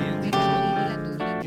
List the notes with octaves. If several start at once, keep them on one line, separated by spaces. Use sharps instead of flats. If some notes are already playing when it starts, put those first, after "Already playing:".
Already playing: G2 D3 F3 G#3 C4
F2 C#3 F#3 A3 C#4 G4
D3 F3 G#3
F3 A3 D4 F#4